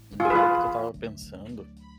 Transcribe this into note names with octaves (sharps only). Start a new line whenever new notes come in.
F4
G#4
B4
F4